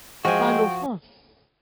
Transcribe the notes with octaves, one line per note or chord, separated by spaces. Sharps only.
F3 G#3 F#4 G5 G#5